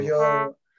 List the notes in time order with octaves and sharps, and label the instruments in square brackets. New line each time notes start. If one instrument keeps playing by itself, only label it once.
[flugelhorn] A3